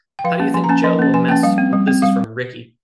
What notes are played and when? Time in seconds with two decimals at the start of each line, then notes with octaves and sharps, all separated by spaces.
0.19 G5
0.24 F3 F5
0.40 A#3 C#4
0.54 F3 G#5
0.64 A#5
0.69 A#3 C#4 G#5
0.84 F3 D#5
0.99 A#3 C#4
1.14 F3 G#5
1.28 A#3 C#4 G5
1.43 G3 F5
1.58 C4
1.73 G3
1.88 C4
2.02 G3 F5